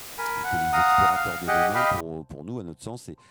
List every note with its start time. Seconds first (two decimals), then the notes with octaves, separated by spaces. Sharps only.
0.18 A#4 G#5 B5
0.44 F#5
0.73 F5 F#5 A#5 D#6
1.15 F5
1.48 G4 G#4 D#5 F#5
1.75 G4 D#5 F5 B5